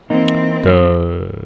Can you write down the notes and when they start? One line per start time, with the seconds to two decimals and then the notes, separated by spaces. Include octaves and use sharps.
0.10 E3 A#3 C4 D#4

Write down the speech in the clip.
的，